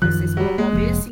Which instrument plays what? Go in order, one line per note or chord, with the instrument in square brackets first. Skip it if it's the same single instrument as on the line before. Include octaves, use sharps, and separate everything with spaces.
[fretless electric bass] F#2 D#3 F3 [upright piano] F#6
[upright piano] F#3 G3
[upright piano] G#3 [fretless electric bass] A#3
[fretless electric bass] F1 F3 A#3